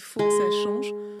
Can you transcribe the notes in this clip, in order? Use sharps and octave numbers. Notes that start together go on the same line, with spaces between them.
G#3